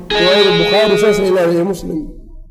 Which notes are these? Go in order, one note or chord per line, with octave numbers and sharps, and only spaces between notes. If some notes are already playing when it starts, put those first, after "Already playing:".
G#4 D#5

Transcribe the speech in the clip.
riwaayada bukhaari saasay leedahay muslim.